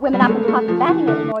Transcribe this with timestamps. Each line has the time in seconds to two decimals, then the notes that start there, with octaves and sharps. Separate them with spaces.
0.13 G3
0.21 G#3
0.29 A3
0.43 A#3
0.48 A3
0.68 F3
0.88 E3
1.07 D3